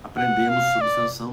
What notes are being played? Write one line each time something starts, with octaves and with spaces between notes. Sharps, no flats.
F#5
F5
D5